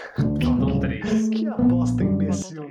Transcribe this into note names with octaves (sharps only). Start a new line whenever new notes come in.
D2 D3 D4
D#2 B3
D1 C2 F2 C#3
G#3 A3
A#1 B3
F#2 D3 G3